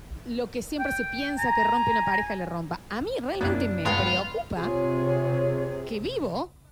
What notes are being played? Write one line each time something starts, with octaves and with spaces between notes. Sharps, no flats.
G5
G#5 A#5
F#2 C3 A#3 B3 D4 E4
G2 G#3 B3 D4 F4 G5 G#6 C7
C3 F4 G#4 C#5